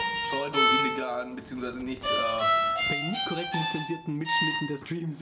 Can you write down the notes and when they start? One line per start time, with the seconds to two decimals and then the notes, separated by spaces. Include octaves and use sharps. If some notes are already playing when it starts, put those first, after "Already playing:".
Already playing: A#4
0.54 A4
2.03 D5
2.40 E5
2.77 F5
3.14 G5
3.52 A5
4.26 A#5